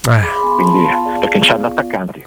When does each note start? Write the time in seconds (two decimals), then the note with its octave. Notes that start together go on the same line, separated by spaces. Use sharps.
0.23 G#4 B5 D6
0.37 C6
0.43 B3 G#5 B5
0.64 B3 A5 C6
0.84 F4 F5 A5
1.05 G#4 D5 F5
1.25 B3
1.47 B3
1.67 F4